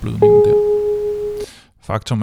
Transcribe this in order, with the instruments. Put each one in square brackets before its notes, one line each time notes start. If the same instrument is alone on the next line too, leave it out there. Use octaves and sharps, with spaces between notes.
[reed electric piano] G#4